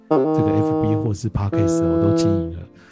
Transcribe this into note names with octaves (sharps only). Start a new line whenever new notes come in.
D#3
C3
D#3
E3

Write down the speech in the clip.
这个 FB 或是 Podcast，我都经营了，